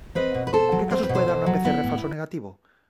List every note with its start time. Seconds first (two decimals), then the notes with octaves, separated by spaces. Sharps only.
0.15 C4 B4 D#5
0.35 B2
0.47 B4
0.53 B2 A4 C5
0.72 F#3
0.90 C4 C5
1.03 B4
1.09 B2
1.15 A4 C5
1.28 B2
1.46 F#3
1.65 B3 E4
1.84 A2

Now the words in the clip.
¿En qué casos puede dar una PCR falso negativo?